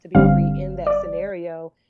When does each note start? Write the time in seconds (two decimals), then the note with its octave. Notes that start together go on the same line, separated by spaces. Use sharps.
0.15 G1 G2 D3 G3 C4 F5
0.87 D5